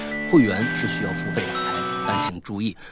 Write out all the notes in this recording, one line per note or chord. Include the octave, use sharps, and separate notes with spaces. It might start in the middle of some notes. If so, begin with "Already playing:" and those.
Already playing: A3 D4 A4 D5
B6
B6
E3 B3 D4 G4 G6
F#3 C4 F#4 B4 F#6
E6
D6
D6
A5
B2 A3 D4 B5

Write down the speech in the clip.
会员是需要付费打开的，但请注意，